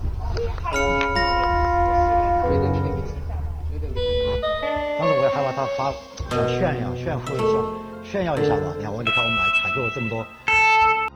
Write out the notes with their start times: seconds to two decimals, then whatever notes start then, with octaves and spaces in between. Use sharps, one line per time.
0.73 C#3 B5 F6 C#7
1.15 F4 B5 A#6
2.43 F#2 C#3 B3
3.96 B4
4.43 D#5
4.62 D4
5.02 C#5
5.32 C4
5.64 C#5
6.31 B2
7.26 E5
7.39 A3
8.37 D3
9.07 E5
10.48 A4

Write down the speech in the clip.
你还有没做的很熟悉的？没得没得没得，没得没得。当时我也害怕他发想炫耀炫富想。炫耀一下吧！你看我，你看我买采购了这么多